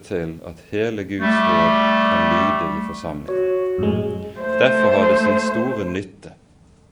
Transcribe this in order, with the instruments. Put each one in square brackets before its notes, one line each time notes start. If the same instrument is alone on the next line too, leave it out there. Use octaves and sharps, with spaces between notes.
[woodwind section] G3 A3
[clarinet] F#4 [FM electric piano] C#5
[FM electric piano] F#2 A2 G#3
[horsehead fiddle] A3 C5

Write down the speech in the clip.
til at hele Guds råd kan lyde i forsamlingene. Derfor har det sin store nytte.